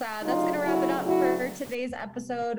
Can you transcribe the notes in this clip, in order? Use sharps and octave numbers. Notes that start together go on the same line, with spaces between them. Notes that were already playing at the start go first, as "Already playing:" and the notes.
D2 C#3 F#3 D#4 F4
E4 F#4
E4 F#4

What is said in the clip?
Uh, that's going to wrap it up for today's episode.